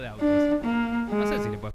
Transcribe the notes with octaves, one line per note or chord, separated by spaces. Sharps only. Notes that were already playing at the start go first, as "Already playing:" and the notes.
D4
A#3
G#3